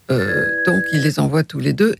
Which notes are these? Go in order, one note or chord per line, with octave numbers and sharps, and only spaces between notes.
A6
E4 B4 D5 G#6
G#6
E4 B4 D5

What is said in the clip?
Euh, donc, il les envoie tous les deux.